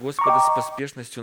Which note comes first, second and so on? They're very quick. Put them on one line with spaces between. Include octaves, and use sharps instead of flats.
C#6 A#5 D6 D#5 G5